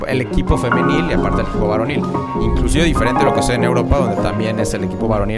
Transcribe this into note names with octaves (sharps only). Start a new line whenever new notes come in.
G#2
F#3
C6
F2 A#5 C#6
C3 F3 G#3 C#6 F6
D#6 F#6
F2
C#3 F#3
C#6
F#2 C6 D#6
F3 G#3
F2
C#3 F#3
D#6
C3 A#5 C#6
F3 G#3
C3
F#3
C3 C6 D#6
A#5 C#6
D#3 G#3 G#5 C6
C#5 F5
C3 C#5 F5
F3 G#3
C3
F#3
F5
G#2 C5 D#5
F#3
G#2 A#4 C#5
F#3
A#2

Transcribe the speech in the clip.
el equipo femenil y aparte el equipo varonil. Inclusive diferente a lo que sucede en Europa, donde también es el equipo varonil y